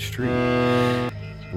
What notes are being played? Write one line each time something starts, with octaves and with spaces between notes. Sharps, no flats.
B2 E4